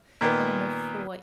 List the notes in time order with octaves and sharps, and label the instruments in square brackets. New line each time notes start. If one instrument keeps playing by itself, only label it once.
[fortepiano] A#2 D#3 A#3 B3